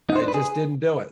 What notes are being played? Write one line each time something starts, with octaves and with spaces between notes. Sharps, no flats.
D#4
C5
D4
B4
G#4